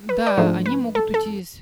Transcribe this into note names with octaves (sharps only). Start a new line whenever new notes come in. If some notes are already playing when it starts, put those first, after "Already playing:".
B4
D5
G#2 F3 A3 D4 C5
B4
A4
A4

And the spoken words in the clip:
Да, они могут уйти из